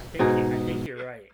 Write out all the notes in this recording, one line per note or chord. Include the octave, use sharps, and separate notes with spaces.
G#2 B2 D#4 G#4